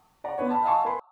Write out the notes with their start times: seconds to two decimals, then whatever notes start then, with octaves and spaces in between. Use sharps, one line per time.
0.24 D5 F#5 A#5
0.38 B3 D4 B4 C#5
0.51 A5 B5
0.65 D#5 F5 G#5 A5 C6 C#6
0.85 A#4 B4 G#5 B5 C6